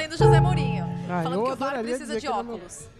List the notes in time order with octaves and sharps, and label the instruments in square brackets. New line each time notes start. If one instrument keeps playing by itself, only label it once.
[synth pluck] A#1 C#3 F3 A4 G#5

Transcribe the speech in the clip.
sendo José Mourinho. Ah, falando que o VAR precisa de ele não- óculos.